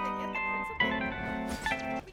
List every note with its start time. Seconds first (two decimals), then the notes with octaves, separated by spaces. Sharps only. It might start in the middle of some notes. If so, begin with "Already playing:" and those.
Already playing: G3 B3 D#4 B5 D#6
0.35 A5 C6
0.80 F#3 A3 C4 B5
0.91 A5
1.01 G5
1.12 F#5 A5
1.66 A5
1.71 F#3 A3 C4 E5 G5